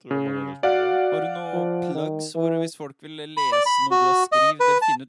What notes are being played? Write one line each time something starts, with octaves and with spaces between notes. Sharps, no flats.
C#3
F#4 D5 F5 F#5
F3
D#3
E3
B5
D5
B5
F#4
D#5
B4
A5